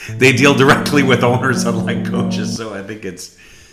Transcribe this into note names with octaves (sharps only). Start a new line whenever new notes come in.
A2
F#3 A#3
A2
F#3 A#3
A2
F#3 A#3
A2
F#3 A#3